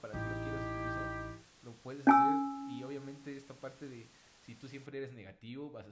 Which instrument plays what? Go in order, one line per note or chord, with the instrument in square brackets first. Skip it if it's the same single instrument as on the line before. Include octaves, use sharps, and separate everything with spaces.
[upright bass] A1 [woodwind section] D#4 E4 G4
[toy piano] C#4 G#5 E6